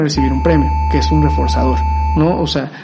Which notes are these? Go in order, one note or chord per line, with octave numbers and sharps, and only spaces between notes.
D2 A5